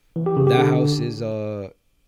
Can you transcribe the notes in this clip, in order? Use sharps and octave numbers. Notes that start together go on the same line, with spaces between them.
E3
G4
C#3
G4
D3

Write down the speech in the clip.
that house is uh